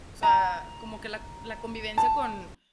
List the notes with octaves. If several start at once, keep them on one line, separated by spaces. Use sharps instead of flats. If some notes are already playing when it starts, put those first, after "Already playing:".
A#5
A5